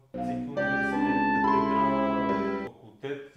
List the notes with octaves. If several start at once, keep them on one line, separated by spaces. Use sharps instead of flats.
B1 C5 F5
C#2 G4 D5
C4 D4 B4 A5
E4 G4 A4 B5 C6
G3 B4